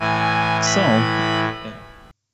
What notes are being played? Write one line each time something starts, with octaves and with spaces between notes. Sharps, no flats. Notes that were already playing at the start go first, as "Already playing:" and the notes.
Already playing: A2 E3 G#5
B5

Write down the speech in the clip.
So, Yeah.